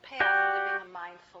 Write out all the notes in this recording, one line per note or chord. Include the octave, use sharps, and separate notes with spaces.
F#4 G4 D5 G5